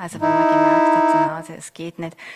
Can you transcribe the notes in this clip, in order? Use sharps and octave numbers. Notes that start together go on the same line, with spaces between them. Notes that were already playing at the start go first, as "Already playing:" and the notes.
D#4 E4